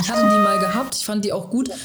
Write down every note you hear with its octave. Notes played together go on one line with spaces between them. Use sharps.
D#5